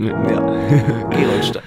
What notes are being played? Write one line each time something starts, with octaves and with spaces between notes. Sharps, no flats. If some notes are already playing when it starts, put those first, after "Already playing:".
G#2 E3 A#3 C#4 A#4
C#5
G#5
G#5
A#1 G#2 E3 A#3 A#4
F#4
G#4
G#4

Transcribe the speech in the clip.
Ja. Gerolstein.